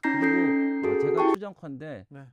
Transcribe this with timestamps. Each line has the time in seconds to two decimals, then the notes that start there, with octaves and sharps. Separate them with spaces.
0.03 C#4 D#4 A#5 G6 A#6 C7
0.21 C#4 A4 G6 C7
0.84 F#4 G#4 A4
1.18 E4 G4 G5 A5 C#6